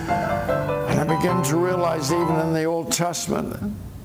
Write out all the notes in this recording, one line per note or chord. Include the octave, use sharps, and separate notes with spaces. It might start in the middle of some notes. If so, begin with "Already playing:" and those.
Already playing: E3
G1 F5 A5
E5
D5 F5
D3 C5 E5
B4 D5
E2
G5 B5
C3 A5 C6
E2
F2 A5 C6
B5
F5 A5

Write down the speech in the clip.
And I begin to realize even in the Old Testament